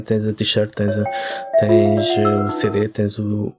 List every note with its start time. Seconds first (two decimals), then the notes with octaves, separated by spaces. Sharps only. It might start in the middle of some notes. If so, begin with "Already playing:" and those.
0.88 C#5
1.06 G5
1.30 D5
1.53 E5
1.69 F4
1.86 F5
1.97 D5
2.10 F#5
2.25 E6
2.37 B4
2.49 D#4
2.64 A#4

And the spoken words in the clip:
tens a t-shirt, tens, a, tens uh, o CD, tens o.